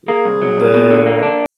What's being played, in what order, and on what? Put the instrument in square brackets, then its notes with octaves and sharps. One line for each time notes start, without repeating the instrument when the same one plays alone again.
[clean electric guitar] A#3 [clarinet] G#4
[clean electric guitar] C2
F#3
C2
B2
D3
A#3
D4